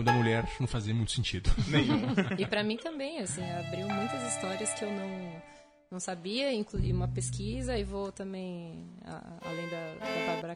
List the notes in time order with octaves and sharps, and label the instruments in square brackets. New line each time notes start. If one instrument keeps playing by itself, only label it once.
[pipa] G#4 A4 G#5
[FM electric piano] G#2 C#3 G#5 [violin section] E5
[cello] D4 [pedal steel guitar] G5 E6
[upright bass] A#1 B2
[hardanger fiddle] C5
[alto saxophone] A3 [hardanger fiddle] C4 A4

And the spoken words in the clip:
da Mulher não fazia muito sentido. Nenhum. E para mim também, assim, abriu muitas histórias que eu não não sabia, incluí uma pesquisa e vou também, a- além da, da Bárbara